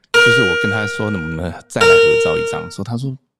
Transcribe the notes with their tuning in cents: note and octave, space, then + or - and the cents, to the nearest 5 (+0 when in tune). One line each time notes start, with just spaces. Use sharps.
A#4 +20
A#4 -20